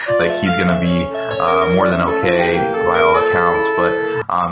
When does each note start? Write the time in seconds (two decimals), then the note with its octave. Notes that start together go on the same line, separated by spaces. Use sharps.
0.06 F4 D5
0.25 A3 E5
0.46 A3 F5
0.67 C#4 E5
0.83 C#4 C#5
1.08 A3
1.13 E5
1.29 C#4 C#5
1.44 A#4
1.49 C#4
1.60 A#4
1.69 E3
1.75 D5
1.90 C#4 E5
2.05 A4
2.11 A3
2.20 F4
2.31 E3
2.36 G4
2.51 A#3 G4
2.72 C#3 A4
2.93 A#3 A#4
3.13 F3 A4
3.34 C#3
3.54 E4
3.75 E4
3.95 A#3